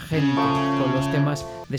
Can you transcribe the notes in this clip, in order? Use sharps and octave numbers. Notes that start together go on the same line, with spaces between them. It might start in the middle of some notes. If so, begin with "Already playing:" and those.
C#3
F3 A3 C#6